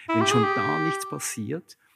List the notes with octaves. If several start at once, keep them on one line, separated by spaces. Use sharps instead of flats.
E4
G4
G#4
G4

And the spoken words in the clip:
Wenn schon da nichts passiert,